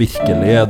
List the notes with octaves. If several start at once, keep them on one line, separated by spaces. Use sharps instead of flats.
D5
E2 D3 A3 C#4 E5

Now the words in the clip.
virkelig er